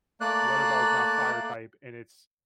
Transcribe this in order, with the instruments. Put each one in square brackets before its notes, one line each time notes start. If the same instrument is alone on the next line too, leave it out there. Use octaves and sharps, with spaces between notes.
[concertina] A3 A#3 D5 F#6